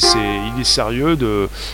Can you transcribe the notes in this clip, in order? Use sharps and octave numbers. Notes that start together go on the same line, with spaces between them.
F4 G4